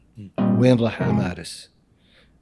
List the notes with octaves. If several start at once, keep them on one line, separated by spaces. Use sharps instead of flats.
A#2 G3 C4 D#5
F2 C3 F3 A#4
G#4